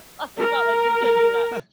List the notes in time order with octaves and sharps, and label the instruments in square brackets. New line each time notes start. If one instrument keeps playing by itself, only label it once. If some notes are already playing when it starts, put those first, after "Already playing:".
[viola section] A#4